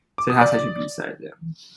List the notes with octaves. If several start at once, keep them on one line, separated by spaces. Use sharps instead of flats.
D6
D#6
D5